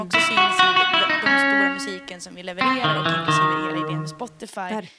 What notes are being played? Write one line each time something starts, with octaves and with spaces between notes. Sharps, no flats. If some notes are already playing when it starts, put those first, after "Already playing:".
E4
F#4
F#4
F#4
E4
D#4
C#4
C4
D#3
E3
D#3